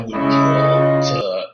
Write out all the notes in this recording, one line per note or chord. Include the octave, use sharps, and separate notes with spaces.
C#3 C#4 E4 D#5
F4